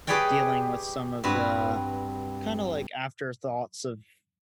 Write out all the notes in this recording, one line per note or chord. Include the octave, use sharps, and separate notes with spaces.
G4 G#4 B4 C#5 D5 G5
G2 C4 F#4 B4